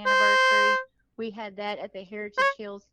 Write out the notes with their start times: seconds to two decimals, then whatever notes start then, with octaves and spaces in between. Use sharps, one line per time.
0.06 C5
2.38 C5
2.42 C#5